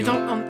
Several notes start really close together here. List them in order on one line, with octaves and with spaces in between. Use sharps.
C3 C4 A3 F4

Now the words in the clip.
Então,